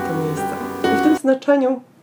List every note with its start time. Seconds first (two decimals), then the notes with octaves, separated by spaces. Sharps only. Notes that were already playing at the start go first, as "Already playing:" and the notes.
Already playing: F#2 G3 B3 F#4 G4
0.14 D3
0.37 G3 G4
0.60 B3
0.84 F#2 F#4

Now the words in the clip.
to miejsce. I w tym znaczeniu